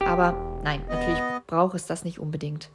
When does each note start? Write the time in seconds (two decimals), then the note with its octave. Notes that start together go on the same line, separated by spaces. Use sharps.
0.01 E1 G4
0.89 B3 D#5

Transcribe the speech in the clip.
Aber nein, natürlich braucht es das nicht unbedingt.